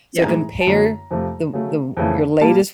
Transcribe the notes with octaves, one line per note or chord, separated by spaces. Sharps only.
A2 E3 G#3 A#5
A5
F#2 D3 F#3 A#3 A#5
F2 C3 F3 A3
C#3 F#3 A3
F2 C#3 E3 A3
A#2 G3 A#3 A5